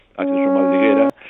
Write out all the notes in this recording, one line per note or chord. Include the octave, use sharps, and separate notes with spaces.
C#4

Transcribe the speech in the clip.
hace su madriguera